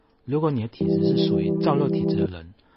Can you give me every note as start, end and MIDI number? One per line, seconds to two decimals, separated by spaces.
0.80 2.25 52
0.80 2.25 55